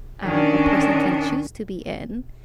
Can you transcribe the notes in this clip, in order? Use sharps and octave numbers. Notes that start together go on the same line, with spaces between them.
D#3 C#4 D4